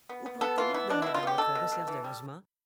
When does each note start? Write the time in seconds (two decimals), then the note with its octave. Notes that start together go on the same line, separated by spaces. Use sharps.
0.09 B3
0.26 B3
0.41 B3 A4
0.58 E3 F4
0.74 B3 E4
0.89 B2 D4
1.02 B2 E4
1.14 F4
1.23 B3 G4
1.38 B2 A4
1.55 B2
1.72 B2
1.88 E3
2.04 G3